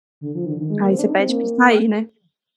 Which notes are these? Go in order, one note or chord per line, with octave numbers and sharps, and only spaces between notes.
D3
F3
D#3
D3
D#3
G#3
A#3
C4
D4
D#4
C4
A#3